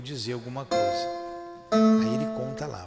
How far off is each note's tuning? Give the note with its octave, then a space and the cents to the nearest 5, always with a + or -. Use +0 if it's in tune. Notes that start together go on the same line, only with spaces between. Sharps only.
F4 -20 C5 +0
A3 +0 E5 -30